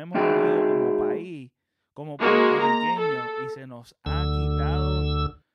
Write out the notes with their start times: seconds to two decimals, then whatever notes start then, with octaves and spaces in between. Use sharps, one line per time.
0.14 G#3 D#4 F#4 G#4 E5 G5
2.19 G#3 A#3 F#4
2.59 A#5
2.97 A4
4.06 D2 D3 E6